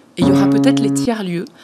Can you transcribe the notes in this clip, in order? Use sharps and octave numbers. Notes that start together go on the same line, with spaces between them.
C#3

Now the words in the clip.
et il y aura peut-être les tiers-lieux,